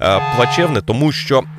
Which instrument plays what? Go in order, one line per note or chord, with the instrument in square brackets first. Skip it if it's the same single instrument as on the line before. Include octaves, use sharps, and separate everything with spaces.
[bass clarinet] C#3 [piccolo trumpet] G#4 [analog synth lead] F#5 [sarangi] A5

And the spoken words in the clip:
плачевне, тому що